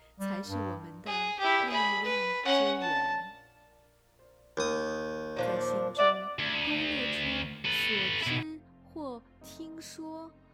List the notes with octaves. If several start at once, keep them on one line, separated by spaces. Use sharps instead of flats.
G3
G2
G#4
E4 G4
G#4 B5
B4
C#4 F#5
A5
D#2 D#6
A#2 F3 D4
D5 E5 F#5
D2
A4 B4
B2 E4